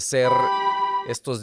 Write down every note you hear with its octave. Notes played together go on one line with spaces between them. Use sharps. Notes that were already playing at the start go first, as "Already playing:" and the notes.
G4 B5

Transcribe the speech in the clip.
ser estos